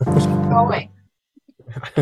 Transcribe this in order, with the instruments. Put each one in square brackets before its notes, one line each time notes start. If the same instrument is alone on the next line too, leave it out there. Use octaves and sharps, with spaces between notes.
[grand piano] G2 D3 F3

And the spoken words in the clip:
Going.